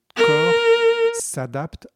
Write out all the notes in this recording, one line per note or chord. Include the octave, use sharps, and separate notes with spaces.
A#4